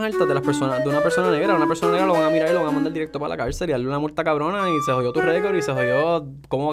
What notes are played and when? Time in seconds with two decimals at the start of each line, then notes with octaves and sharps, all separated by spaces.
0.12 F#4
0.43 D4
0.70 D#5
0.89 D5
1.09 B4
1.24 A4
1.43 E4
1.82 G#4
1.98 D#4
2.13 D#5
2.47 C5
2.68 C#4
4.59 D6
5.16 F#4
5.33 G#4
5.75 D5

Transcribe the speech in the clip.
altas de las personas, de una persona negra. Una persona negra lo van a mirar y lo van a mandar directo para la cárcel y darle una multa cabrona y se jodió tu récord y se jodió cómo